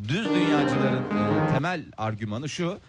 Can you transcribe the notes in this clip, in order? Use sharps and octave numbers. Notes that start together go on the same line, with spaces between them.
D#3 D4
G3 D4
D#2 C4
G#3 B3
G2
D3
G#3
G1
D#3
F3